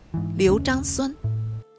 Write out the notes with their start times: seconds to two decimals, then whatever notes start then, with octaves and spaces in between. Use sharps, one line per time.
0.14 G#2 E3
0.47 F1 D2 G#2 C#4
1.24 A2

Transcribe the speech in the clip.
刘章孙，